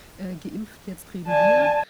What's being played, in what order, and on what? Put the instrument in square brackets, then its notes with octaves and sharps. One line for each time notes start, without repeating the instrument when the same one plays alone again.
[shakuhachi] D5 [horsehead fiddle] G#5 A5